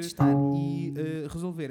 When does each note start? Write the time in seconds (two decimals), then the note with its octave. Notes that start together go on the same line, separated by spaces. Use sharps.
0.20 C#3